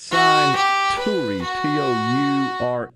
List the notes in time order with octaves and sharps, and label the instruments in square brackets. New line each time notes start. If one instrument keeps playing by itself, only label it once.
[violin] F#4
G4
B4
F#4